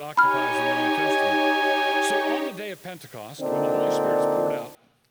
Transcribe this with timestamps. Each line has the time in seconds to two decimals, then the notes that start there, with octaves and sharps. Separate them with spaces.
0.17 D#4 G4 C#5 G#5 B5 F6
3.41 A#2 D3 C4 D4 D#4